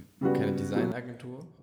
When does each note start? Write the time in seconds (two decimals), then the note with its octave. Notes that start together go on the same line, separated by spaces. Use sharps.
0.21 C#3 G3 B3 F#4
0.75 B2 F#3